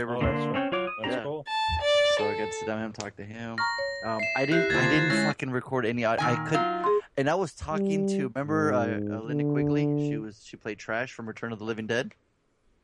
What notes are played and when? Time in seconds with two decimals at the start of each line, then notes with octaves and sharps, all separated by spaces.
0.21 D3 A#3 A4 C6
0.54 C4 C#4 C#5 G5
0.72 F#3 F4 C#5 D6
0.87 D#6
1.04 C4 D4 G4 A#5
1.48 A5
1.82 D5
2.20 A4
3.58 A#5 C#6 F6 A#6
3.78 C#5
4.19 E5 C7 E7
4.52 E4 G4 E5 F#6 G6 C7
4.70 D3 F3 A#3 G#6 A6
5.10 G#3 A3 C#4 E4 A#6
6.18 A#2 D#3 G#5
6.54 F#3 D#4 F4
6.84 G#4 C6
7.74 G3
8.44 G#2
9.27 D3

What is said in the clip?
oh, Romero. that's right. That's Yeah. cool. So I got to sit down with him, talk to him. Um, I didn't, I didn't fucking record any. I, I couldn't, and I was talking to. Remember uh, uh, Linnea Quigley? She was she played Trash from Return of the Living Dead.